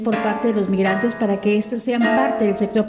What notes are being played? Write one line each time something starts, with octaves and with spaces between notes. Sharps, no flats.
G3 G#3 C#4 D4 A4 F5
C3 E3 G#3 A#3
A3 A#3 D#4 F4 F5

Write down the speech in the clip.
por parte de los migrantes para que estos sean parte del sector